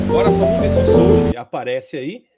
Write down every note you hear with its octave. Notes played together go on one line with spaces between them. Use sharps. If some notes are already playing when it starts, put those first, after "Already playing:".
Already playing: G1
A#4
F2 G4
E5
F1 D5
C5
A4
E2 A#4
A4